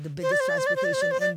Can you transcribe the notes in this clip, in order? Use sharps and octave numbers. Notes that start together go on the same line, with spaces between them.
C5
D5
C5
D5
C5
D5
C5
D5
C5
D5
C5
D5